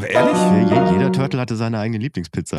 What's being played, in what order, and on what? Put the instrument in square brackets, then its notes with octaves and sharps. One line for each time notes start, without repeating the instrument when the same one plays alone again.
[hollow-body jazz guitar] B3 B4 [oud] D4 F4 D#5
[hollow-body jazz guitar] F#3
[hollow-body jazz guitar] F#3 A#4 [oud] D#5 F5